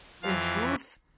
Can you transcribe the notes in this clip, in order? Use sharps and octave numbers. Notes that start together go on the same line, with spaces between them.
F2 E3 F5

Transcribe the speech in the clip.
in truth,